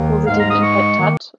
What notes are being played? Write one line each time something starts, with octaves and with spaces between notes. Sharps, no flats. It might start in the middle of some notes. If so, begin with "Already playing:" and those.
Already playing: D#2 D#3 A#3
G#2 G#3 F5
A#5
D#6
C#6
D#3 A#3